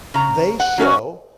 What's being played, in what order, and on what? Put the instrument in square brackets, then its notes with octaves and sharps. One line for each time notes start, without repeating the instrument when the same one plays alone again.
[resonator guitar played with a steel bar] C#3 A#5
F#5
F#3 C#4 E4 F#4